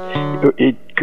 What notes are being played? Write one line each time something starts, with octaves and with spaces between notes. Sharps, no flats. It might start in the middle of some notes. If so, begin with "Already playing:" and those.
Already playing: F#3
D3